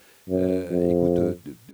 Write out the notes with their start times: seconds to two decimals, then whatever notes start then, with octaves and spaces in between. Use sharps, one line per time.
0.29 F#2
0.70 F2